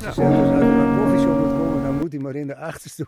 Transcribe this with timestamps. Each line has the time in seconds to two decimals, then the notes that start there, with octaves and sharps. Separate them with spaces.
0.18 C#3 F#3 A#3 C#4
0.28 D#4
0.37 C#4
0.62 A#3
1.06 C#4